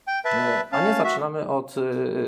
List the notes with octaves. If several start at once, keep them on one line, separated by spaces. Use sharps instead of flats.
G5
B4 E5 A5
C#4 F5 A5
F#4 E5